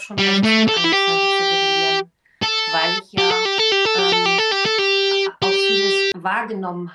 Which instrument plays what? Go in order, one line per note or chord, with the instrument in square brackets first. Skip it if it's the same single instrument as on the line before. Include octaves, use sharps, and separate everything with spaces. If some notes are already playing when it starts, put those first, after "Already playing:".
[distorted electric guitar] G3
A3
A4
G4
E4
G4
A4
G4
A4
G4
A4
G4
A4
G4
A4
G4
A4
G4
A4
G4
G4